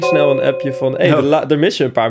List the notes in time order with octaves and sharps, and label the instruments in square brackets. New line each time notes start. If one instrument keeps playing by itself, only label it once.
[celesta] F#4 C5 C#5 F#5 C6 D#7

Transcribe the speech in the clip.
snel een appje van... Hé, hey, Oh. er mis je een paar